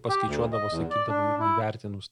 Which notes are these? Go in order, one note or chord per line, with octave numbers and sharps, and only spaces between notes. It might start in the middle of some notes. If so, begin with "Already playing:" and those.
G4
D2
D#5
E2
D5
D4
E4